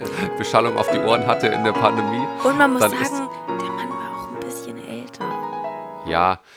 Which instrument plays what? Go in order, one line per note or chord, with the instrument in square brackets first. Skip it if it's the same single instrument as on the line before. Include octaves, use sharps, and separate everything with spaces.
[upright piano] B2 G#3 C#4 A#4
G#4
G#4
A#4
A#4
B4
C#5
C#3 E3 B3 E5
F#5
E5
F#5
G#5
B5
A#2 A#3 C#4 B5
A#5
G#5
A#5
A#5
C#6
C#6
E3 B3 B5
B5
A#5
B5
A#2 F#3 A#3 C#4 A#5
C#6
B5
A#5
C#6
C#6
A#2 A#3 C#4
D#3 G#3 B3 B5
G#5
A#5
G#5
E5
E3 A#3 C#4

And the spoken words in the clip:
Beschallung auf die Ohren hatte in der Pandemie. Und man muss sagen, der Mann war auch ein bisschen älter. Ja.